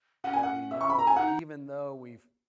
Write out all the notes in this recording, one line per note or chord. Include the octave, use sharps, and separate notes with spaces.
C#4 F#5
G#5
F#5
E5
C#6
B5
A#5
G#5
D#4 F#5